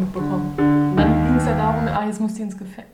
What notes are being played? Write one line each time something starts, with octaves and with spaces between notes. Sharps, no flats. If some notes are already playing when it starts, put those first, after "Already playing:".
D3
D3
D#2 D#3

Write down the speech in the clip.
mitbekommen. Und dann ging es ja darum, ah, jetzt muss die ins Gefängnis.